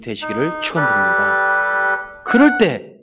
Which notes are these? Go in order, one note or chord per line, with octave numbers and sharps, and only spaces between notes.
D#4
G3 G4 A4 B4
F#5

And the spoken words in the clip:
되시기를 축원드립니다. 그럴 때